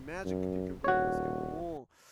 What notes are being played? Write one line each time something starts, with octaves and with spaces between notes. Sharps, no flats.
F#2
D#1 F#4 C#5